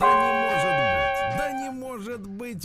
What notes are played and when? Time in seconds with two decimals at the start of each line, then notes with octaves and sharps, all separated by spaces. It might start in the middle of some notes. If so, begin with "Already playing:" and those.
0.01 G#4 C#5 F#5 G5 C6